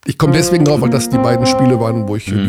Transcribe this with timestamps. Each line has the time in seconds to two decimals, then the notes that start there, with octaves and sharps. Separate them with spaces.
0.25 F3
0.83 A#3
1.12 C4
1.41 C4